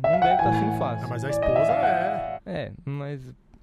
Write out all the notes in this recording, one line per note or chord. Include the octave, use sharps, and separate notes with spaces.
E5
F5
F#5
G5
A2 E3 G#5
D5
D#5
E5
F5
F#5